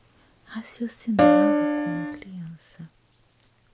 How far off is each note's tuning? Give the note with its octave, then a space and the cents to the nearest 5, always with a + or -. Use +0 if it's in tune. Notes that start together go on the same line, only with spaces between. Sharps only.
D4 +15 C#5 -10 F5 +5